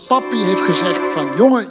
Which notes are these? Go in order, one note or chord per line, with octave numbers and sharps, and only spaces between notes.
D4 E4 F#4 C5 D5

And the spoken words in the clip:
papi heeft gezegd van jongen,